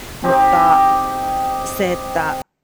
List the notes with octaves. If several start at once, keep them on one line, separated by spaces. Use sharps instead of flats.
C4 D#4 G4